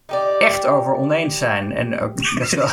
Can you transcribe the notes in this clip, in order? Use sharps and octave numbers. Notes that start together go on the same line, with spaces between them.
D#4 G4 D5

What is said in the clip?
echt over oneens zijn. En ook best wel...